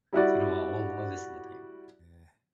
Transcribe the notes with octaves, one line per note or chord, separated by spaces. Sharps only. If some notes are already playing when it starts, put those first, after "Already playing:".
G3 E4 F#4 D5